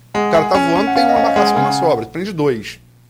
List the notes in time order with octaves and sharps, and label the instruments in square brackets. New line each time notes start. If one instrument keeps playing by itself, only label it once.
[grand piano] G#3 [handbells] F#5
[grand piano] G#4
C#4
C#4
[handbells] F#5
[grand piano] C#4 [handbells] F5
[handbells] D#5
[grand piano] C#4
[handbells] C5
[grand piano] G#3 [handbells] F#5
[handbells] G#5
[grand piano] C#3 [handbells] F#5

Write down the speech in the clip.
O cara tá voando, tem uma marcação na sobra, prende dois.